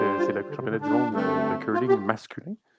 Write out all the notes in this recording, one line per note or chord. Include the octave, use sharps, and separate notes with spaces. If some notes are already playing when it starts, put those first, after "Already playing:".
Already playing: G3 D4 G4 C5
F4
F3
D3
C3
D3
D4
G2 D3 A3 C4
F4
G4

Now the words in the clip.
euh, c'est le championnat du monde euh, de curling masculin.